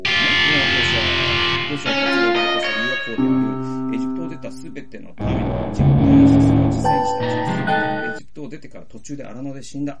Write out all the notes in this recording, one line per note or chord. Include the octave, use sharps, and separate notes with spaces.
F4 G4
C#4
F4
D#5
C#5
C3
B1 G#2
F#2 C#3 G#3 B3
D1 A2 D#3 C#4
B4 G5 A5
A#2 D#4 A#5
C3 F3 G#3
D#4 A4 G5 F#6